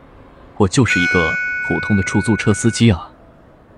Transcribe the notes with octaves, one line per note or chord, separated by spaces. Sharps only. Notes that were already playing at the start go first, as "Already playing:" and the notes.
F#6 C#7 D#7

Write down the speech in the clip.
我就是一个普通的出租车司机啊。”